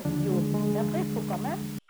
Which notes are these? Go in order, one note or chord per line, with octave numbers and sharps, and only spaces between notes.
D#2 D3 F3 D4
G#3
G#3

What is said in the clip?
Guillaume, mais après il faut quand même